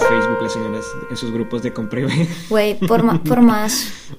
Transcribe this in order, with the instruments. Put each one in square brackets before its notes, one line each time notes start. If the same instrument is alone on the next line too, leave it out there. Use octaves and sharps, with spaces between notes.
[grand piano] A#4 C5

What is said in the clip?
Facebook las señoras en sus grupos de compre Güey, por, por más